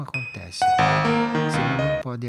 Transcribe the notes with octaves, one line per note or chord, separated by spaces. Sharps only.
D#7
F#5
G#1
A#3
D#3
C#2
D#5